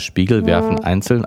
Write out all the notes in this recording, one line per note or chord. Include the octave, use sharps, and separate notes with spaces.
A3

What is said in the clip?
Spiegel werfen einzeln